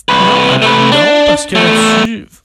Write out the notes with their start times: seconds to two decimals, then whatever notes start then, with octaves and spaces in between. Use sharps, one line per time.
0.09 C2 B4
0.62 A3 B4
0.92 D4
1.55 E2 A3